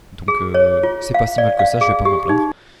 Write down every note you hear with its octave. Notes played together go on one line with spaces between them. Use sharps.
G#4
C#5
F4
F5
D5
F5
G#4
G4
D#4